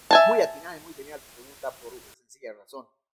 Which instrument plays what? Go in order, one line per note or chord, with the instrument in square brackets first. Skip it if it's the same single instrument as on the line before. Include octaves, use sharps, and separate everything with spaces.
[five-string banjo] E5 G#5 A5